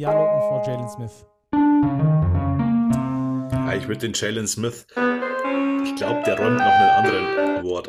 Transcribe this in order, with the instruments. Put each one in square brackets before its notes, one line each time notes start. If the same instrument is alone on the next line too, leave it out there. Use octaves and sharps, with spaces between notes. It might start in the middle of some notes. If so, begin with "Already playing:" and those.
[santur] G#3
[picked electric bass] D4
C#3
D#3
F2
C#3
A#3
C3
C3
[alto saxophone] B3
C5
C#4
D4
E5
B3
G5
G4
D4